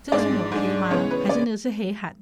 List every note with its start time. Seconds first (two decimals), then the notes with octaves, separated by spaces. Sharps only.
0.12 G#2 G#3 D4 D5
0.52 G#2 G#3 D4
0.91 C#3 E3 G#3 B3 C#5
1.11 B4
1.29 C#3 D5